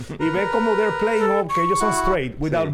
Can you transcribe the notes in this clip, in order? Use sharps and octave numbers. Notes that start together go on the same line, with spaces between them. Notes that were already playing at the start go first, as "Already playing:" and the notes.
A#4 B4 A#5
A4
C#6
E4 F#4 F#5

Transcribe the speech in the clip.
y ver cómo they're playing up que ellos son straight without Sí.